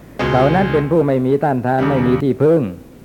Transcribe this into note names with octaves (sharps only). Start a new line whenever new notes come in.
C#2 B2 G#3
D#2 C#3 G3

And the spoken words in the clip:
เขานั้นเป็นผู้ไม่มีต้านทานไม่มีที่พึ่ง